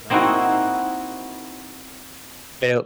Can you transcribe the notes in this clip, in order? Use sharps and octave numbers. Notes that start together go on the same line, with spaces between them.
A#3 C4 D#4 E4 F#4